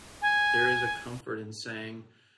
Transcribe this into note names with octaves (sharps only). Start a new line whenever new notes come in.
G#5